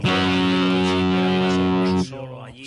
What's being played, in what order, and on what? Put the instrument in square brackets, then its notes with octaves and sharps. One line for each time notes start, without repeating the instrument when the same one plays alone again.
[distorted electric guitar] F#3 C#4